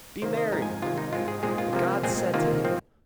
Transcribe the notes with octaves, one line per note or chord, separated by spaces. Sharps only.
C3 D#3 A#3 C5
D#5
G#2 F3 G#3 C4 A#5
G#5
C3 D#3 G#3 F4
D#4
G#2 G#3 C4 F4
G#4
A#2 G#3 C4 G#4
F4
C3 F3 A#3
A#2 G#3 C4 G#4
C3 D#3 A#3 F4
F3 C4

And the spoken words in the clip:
be merry. But God said to him,